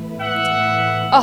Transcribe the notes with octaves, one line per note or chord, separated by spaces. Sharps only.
E5 F#5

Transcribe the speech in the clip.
a